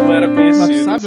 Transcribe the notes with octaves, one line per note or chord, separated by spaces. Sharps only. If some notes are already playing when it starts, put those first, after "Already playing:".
Already playing: C4 D4
D4